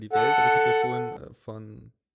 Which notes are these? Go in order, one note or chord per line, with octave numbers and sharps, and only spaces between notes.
A4 F#5